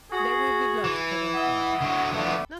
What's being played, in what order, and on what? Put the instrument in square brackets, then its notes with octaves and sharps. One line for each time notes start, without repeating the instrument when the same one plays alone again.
[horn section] F#4 G#4
[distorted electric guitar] E3
[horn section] D#5 E5 F#5
[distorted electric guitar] D3 F#3
[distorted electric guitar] F2 B3 [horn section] D3 A3